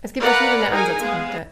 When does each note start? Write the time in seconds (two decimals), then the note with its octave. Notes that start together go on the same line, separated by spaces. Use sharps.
0.21 A#4 B4 D5 F5 F#5 A#5
0.71 D#4 G#4 A#4 G#5
1.01 G#3 B3 G#4 F5